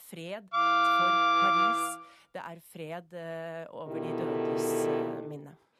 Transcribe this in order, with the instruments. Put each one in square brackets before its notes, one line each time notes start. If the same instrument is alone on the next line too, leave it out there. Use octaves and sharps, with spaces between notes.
[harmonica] E3 F5 D6
[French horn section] B2 D3 D#3 E4 G4 A4